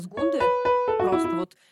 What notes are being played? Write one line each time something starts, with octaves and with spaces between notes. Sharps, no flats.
C#5
B4
B4
A4
F#4
E4
E4